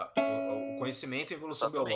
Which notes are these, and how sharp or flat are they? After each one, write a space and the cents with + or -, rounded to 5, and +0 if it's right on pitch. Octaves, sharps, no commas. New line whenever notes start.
C#4 +0 E5 +15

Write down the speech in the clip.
o, o, conhecimento em evolução Exatamente.